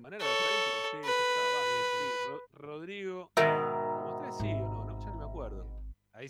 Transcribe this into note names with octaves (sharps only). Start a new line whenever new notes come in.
A4 C#5
B4
G#2 B2 D#3 A#4 E5 A#5
G#1